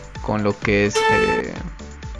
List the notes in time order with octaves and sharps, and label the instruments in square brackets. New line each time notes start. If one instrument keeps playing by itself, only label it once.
[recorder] A4 [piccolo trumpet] A5